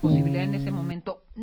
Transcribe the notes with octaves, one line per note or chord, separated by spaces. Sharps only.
D#3
C#3